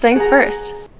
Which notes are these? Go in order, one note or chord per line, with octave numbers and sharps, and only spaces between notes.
G#4 F#5 A#5